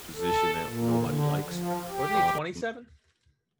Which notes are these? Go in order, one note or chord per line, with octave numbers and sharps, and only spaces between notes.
A4
A#2
D3
F3
G4